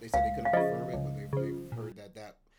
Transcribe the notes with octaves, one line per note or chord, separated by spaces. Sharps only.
C#2 F5
F5
C#3 F3 D#5
C#2
C#3 F3
A#2